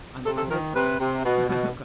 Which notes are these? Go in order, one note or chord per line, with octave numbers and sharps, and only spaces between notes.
C3 A4
A4
D#3 A#4
C3 B4
C3
B2
B2